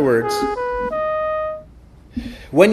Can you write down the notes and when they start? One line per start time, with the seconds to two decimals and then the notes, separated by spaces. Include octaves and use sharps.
0.23 G#4
0.56 B4
0.91 D#5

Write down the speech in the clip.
words, when